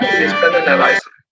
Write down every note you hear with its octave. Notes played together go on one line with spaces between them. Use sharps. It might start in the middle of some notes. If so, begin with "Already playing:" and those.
G3
G2
D5
G4
F#2
G3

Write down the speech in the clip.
Det har vært en spennende reise.